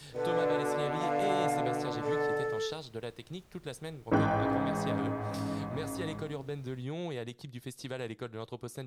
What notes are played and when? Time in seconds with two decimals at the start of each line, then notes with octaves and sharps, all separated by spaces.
0.15 B2 D3 B4
1.01 F5
2.04 A4
4.12 A1 G#2 G5 F#6